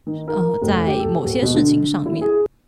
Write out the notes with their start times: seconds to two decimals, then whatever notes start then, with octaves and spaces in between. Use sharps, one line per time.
0.07 D#3
0.28 A#4
0.62 F1
0.87 G4
1.00 A4
1.25 D#1
1.42 B2
1.54 D3
2.06 E4
2.21 G#4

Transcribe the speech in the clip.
呃在某些事情上面，